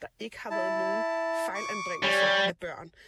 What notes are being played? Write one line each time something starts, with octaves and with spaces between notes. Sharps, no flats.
E4 A5
C#6 D6
G3 C#5 G#5